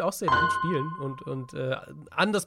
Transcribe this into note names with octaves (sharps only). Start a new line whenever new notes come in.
C6 F#6